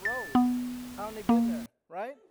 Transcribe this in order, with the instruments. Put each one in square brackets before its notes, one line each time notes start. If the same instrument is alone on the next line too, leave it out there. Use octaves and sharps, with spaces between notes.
[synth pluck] A6
B3
A#3